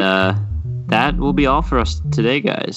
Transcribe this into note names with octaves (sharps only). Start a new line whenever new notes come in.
G#2
D#2
B2
F3
E1
F#3
G#1
A#1
D#2
D3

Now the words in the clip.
uh, that will be all for us today, guys.